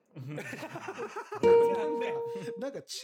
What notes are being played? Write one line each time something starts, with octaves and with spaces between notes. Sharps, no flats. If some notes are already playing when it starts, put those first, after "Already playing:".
A#4